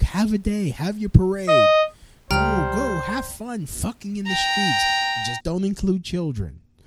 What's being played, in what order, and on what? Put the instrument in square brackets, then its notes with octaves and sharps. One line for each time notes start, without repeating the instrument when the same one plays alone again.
[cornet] D#5
[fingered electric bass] C#2 [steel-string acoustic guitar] G3 [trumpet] C5 [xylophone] G5 A#5 F6
[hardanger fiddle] G5 A#5